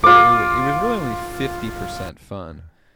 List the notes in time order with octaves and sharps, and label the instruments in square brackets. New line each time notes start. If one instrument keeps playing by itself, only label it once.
[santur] F4 D6